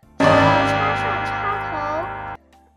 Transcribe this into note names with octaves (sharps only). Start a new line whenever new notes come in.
G#1 D#2 C#4 D5 D#5 A5